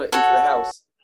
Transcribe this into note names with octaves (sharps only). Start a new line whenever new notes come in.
F#4 A4 C#5 F#5